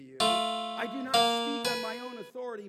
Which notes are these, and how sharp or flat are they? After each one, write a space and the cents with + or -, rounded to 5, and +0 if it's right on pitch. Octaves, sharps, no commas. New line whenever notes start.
A3 +0 F4 -5
A#3 +0 F5 +0
B4 -10 G#5 +20